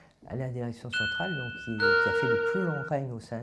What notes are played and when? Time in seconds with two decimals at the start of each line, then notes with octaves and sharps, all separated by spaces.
0.93 F#6 E7 G7
1.80 A#4 F6 F#6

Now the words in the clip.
à la direction centrale, donc qui, qui, a fait le plus long règne au sein